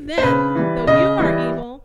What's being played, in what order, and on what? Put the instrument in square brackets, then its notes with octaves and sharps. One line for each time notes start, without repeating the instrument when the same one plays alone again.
[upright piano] C5
C#3 B4
E3 G3
C#3 D#5
E3 G3